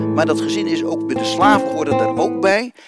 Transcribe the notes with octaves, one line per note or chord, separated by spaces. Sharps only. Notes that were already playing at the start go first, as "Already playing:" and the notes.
Already playing: A2 E3 G#3
C4
C#4
C4
C4
B3